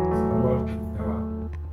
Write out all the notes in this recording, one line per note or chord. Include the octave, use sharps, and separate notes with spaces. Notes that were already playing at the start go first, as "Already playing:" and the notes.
Already playing: E3 F#3
A3
A3
A3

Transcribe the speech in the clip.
Spadła, zniknęła.